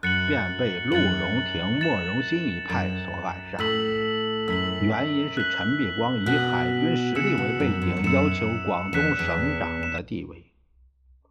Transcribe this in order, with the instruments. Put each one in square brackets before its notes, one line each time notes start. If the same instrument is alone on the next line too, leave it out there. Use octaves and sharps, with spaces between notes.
[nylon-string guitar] F#2 [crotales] F#6 A6 C#7 F#7
[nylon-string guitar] F#2 [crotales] F#6 A6 C#7 F#7
[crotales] A6 E7
[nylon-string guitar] F#2 [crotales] A6 E7
[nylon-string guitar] A2 [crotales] E6 B6 F#7
[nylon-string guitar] F#2 [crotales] E6 B6 F#7
[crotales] F#6 B6 F#7
[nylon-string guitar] B2 [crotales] F#6 B6 F#7
[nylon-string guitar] C#3 [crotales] E6 C#7 E7
[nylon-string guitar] B2
F#2
F#2
E2
[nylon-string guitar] F#2 [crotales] E6 C#7 E7
[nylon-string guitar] E2 [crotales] F#6 B6 E7
[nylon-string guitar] E2
[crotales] E7